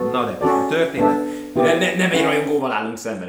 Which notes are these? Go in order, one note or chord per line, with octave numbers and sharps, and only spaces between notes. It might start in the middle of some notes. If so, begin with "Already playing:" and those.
Already playing: B3 F#4 A4
C#4 F#4 A4 D5
B3 D4 A4 E5
B3 E4 G4
C#4 E4 B4 F#5